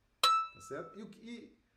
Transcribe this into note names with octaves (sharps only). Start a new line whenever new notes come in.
E6